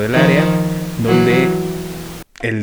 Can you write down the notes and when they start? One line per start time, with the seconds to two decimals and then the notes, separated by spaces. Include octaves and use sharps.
0.13 D#3 F3
1.07 E3 F#3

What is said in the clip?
del área, donde el